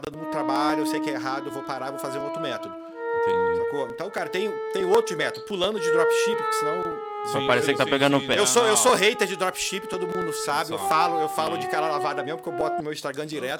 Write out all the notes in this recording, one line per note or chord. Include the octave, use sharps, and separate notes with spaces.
D#4
E4
E4
A#4
A4
A#4
A4
G#4
G#4
A4
G4
F#4
F4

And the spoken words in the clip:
dando muito trabalho, eu sei que é errado, eu vou parar, vou fazer um outro método. Entendi. Sacou? Então, cara, tem, tem outros métodos, pulando de dropship, porque senão Vai parecer que tá sim, pegando sim, o pé. eu sou, eu não. sou hater de dropship, todo mundo sabe. Eu falo, eu falo Sim. de cara lavada mesmo, porque eu boto no meu Instagram direto.